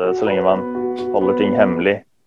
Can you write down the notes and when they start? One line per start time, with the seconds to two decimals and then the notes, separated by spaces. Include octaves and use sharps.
0.04 F#4
0.27 B4
0.51 B3
0.75 F#4
0.99 F#4
1.21 B3
1.46 B3